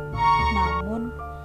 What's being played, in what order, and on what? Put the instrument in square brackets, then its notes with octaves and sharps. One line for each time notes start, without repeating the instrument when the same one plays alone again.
[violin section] A#5 C#6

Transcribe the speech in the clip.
Namun,